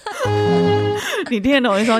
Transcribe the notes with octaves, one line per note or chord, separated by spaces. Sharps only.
G#2 G#4
F3 C4
G#2